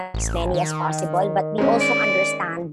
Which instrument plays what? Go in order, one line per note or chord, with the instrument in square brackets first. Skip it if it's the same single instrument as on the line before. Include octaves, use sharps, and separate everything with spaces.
[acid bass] A1
D#3
[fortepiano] G#3 C4 C#4
[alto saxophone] D5